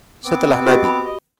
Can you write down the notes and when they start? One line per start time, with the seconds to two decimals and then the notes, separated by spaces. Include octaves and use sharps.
0.24 B3 C4 D6
0.66 F#4 G4 D#5
0.84 B5
1.04 D#5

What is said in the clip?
setelah Nabi.